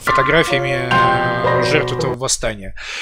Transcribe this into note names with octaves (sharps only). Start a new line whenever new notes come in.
C6 D6 F6 A6 B6
F4 C#5
C3 F3 G5 C6 G6 F7
B2 C5 D5 B5 A#6
E3